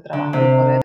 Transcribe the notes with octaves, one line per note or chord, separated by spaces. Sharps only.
D3
C3